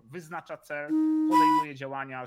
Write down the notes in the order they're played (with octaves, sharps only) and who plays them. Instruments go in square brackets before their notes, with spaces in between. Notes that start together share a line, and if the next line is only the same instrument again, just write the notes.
[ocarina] D#4
[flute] B5